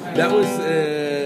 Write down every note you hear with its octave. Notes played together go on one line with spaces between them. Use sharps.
G3 B3
G#3
G3